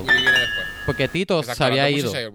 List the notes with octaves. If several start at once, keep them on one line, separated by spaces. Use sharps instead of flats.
A6
F#7
G#6
F7